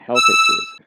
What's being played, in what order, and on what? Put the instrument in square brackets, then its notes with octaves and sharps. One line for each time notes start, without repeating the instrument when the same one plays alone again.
[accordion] E6